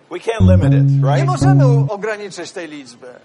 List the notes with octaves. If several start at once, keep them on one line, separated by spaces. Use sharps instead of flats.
F#2
C#3
C#3